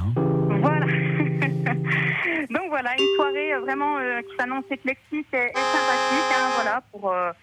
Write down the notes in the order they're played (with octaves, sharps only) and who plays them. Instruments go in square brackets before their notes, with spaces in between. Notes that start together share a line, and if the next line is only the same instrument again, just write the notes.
[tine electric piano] C#3 E3 G4
[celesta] G4 F7
[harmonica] C4 G#4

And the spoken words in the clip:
hein. Voilà. donc voilà, une soirée vraiment qui s'annonce éclectique et, sympathique. Hein, voilà, pour